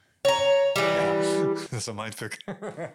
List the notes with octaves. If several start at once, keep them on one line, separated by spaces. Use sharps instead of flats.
C#5 A#5
E3 G3